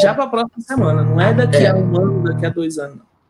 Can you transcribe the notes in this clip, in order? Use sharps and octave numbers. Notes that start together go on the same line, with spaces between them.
A#2 D#3